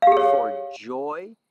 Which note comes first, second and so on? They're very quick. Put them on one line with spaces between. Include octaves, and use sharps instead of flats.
F5 G4 G#4 C#5